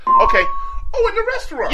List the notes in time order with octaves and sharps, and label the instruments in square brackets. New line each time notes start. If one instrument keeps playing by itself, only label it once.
[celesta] C6
A#5
C#6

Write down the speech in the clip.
okay, Oh, in the restaurant.